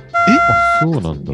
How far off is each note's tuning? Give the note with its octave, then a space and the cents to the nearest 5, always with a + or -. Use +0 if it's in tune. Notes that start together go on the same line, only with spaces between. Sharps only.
F5 -25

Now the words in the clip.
あ、そうなんだ。